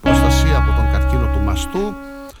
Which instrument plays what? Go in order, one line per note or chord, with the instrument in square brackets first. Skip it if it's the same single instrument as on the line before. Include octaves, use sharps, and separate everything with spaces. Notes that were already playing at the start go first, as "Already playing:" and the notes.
[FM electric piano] C2 D#4 G#5 [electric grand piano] C#4